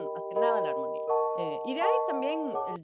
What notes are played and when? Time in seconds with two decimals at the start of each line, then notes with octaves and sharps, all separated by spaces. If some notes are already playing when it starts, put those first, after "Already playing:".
Already playing: G4 A#4 D#5 G5 B5
0.36 G4 A#4 D#5 G5 B5
1.08 A#4 D#5 F#5 A5 C#6
1.81 A#4 D#5 F#5 A5 C#6
2.53 G#4 C#5 F#5 A5 D6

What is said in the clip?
más que nada la armonía. Eh, y de ahí también el